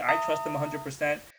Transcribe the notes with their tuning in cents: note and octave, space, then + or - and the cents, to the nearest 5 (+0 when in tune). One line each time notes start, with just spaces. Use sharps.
E5 +0 A#5 -40 D#6 +0